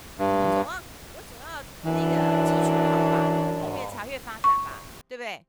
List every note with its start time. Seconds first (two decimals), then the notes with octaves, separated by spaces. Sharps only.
0.19 G2
1.85 F#2 E3 D4
4.44 C#6